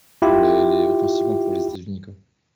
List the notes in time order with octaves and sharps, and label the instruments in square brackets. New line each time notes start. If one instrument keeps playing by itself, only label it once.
[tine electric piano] E4 F4 G4